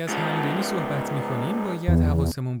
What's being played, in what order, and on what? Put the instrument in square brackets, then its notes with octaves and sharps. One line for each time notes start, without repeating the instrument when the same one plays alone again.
[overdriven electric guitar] G#2 F3
[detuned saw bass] E2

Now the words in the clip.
از همدلی صحبت می کنیم باید حواسمون